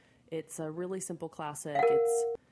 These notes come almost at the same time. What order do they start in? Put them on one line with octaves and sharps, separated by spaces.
F5 F#5 A#4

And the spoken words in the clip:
It's a really simple classic. It's